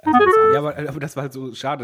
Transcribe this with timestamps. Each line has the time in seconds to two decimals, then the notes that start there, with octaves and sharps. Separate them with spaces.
0.07 D#4
0.13 B3
0.20 G#4
0.26 F#4
0.33 A4